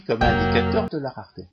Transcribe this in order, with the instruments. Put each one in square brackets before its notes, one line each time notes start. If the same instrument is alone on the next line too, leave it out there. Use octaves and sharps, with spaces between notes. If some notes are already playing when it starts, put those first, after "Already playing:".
[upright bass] F2 C3 [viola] F#3 A#3 [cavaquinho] G5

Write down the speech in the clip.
comme indicateur de la rareté.